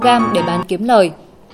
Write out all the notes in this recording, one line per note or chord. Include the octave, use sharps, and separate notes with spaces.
A#2 D#6
A#2 C#6
F3 A#5